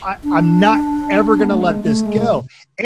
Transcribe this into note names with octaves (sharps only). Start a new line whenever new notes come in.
D4
B3
A3
G#3
A3
G#3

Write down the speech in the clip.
I, I'm not ever going to let this go. Mm-hmm.